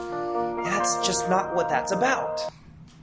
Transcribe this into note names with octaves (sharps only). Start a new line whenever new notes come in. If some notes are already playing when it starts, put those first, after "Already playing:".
Already playing: A#3 F4
D4
A#3
A#3 F5
D#5
D5
A#3 C5
A#3
D#4
D#4
A#3
D#4
D#4